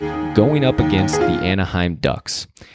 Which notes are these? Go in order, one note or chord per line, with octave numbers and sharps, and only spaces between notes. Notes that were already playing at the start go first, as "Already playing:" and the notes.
Already playing: D#2 G#4
D#3
D#3
D#3
D#2
D#2
G#4
D#3 F4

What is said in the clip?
going up against the Anaheim Ducks.